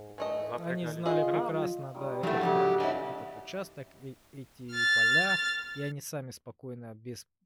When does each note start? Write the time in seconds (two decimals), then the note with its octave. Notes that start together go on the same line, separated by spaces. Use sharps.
0.18 E3 A3 D#5
1.06 F4 G#4 D#5
1.94 D#3 G3 G#3
2.23 G2 F3 F#3 A3 E4 F#4 G#5
2.41 F2 C#3 F#3 G4
2.80 D3 C#4 E4 C#5 D#5
4.71 F6 A6